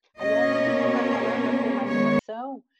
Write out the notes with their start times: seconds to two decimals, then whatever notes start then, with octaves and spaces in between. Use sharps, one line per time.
0.18 B2 A#3 C#4 D#5
1.86 D#3 G#3 B3 C#5